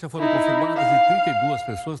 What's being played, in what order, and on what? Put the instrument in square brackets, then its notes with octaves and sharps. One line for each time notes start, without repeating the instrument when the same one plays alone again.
[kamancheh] D#4 E4
F5